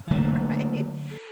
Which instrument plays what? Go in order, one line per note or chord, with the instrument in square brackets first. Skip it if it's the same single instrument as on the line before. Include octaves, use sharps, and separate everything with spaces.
[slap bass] D3 F#3 A3 A#3